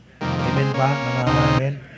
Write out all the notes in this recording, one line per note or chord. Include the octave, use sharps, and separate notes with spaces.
F2 C3 D#3 G3 A#3
G3 A#3
G#3 C4
A#3 C#4
D#2 C#3 C4 D#4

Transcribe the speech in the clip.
Amen pa, mga amen?